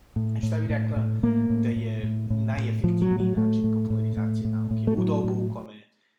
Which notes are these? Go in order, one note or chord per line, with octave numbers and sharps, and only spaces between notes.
A2
A2
A2
A2
A2 A#3
A2
A2
A2
A2
A2
A2 F3
F#3
A2
F#3
A2 A3
A2
A2
A2
A2
A2
A3
A2 F#3
A2